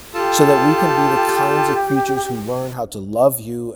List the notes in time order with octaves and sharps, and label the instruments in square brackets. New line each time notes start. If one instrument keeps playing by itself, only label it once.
[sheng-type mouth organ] F4 A4 A5 [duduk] G4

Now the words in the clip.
so that we can be the kinds of creatures who learn how to love you